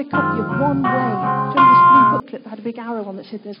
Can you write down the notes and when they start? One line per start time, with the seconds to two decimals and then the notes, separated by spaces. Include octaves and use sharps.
0.13 F#2 D#3 G#3 C4 F4
0.49 D#2 C#3 F#3
0.84 C2 A#2 G#3 C4 F#4
1.21 C#2 C#3 G#3 C4
1.57 C#2 C3 F#3 F4
1.92 C2 A#2 G#3